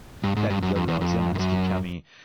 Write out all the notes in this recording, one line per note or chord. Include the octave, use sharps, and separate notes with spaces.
G2
G#2
G2
F#2
F2
E2
F2
F2
F#2